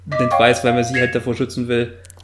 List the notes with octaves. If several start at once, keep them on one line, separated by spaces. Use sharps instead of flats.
D#5 D6 B6
C#5 F5 G5 C#6
F5
G#6 A#6 C7 C#7 E7 F7